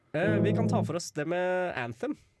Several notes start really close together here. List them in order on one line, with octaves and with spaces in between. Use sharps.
E3 A2 G#3 F3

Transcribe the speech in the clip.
Uh, vi kan ta for oss det med Anthem.